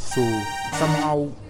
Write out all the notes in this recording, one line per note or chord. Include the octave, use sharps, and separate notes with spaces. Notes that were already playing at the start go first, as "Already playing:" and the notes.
G5 A#5
D#3 D4 F#5 A#5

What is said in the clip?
So somehow